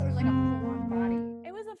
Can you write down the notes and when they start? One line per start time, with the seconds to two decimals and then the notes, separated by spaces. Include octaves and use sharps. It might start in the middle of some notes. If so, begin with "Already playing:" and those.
Already playing: F#2 C#3
0.19 C4
0.62 A#3
0.91 A#3